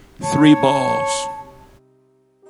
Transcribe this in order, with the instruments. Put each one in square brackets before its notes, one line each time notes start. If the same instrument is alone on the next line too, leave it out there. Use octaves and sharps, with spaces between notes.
[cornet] C#5 [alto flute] A5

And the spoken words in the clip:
three balls